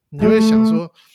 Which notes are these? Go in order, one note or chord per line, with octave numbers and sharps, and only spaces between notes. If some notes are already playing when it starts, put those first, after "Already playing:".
A3